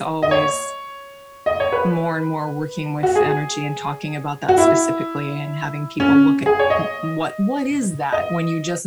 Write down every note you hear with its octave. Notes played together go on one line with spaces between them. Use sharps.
D#5
C#5
D#5
C#5
B4
F#4
G#4
F#4
E4
C#4
G#4
C#5
D#5
D#5